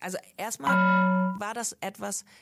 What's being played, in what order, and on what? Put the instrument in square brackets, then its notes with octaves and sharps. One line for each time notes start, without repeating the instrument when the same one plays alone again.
[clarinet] F#3 [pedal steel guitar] B5 F6